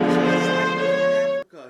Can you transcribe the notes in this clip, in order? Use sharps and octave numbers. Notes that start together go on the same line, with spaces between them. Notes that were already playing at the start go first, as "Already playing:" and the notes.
Already playing: D3 F3 G#3 B3
C5
C#5